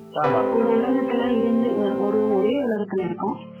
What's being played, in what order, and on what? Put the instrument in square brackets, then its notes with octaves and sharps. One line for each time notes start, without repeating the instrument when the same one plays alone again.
[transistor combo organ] C4 [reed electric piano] G4 B4